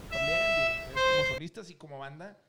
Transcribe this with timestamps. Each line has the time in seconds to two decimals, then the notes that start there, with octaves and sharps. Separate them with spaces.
0.11 E5
0.96 C5